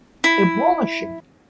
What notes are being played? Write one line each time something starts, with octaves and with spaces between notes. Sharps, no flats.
E4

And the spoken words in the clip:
abolishing